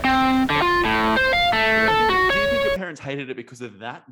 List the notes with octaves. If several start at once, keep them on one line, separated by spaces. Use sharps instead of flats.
C4
D3
F4
A2
C5
F5
A3
A4
F#4
C#5